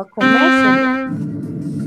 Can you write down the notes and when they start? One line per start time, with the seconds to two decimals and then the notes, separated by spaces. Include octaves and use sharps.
0.21 C4